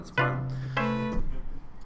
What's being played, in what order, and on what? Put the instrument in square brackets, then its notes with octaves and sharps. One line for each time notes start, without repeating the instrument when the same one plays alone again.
[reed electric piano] C3 [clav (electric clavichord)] D4 F4 B4
[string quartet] A3 B4 [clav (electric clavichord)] C#4 C5 E5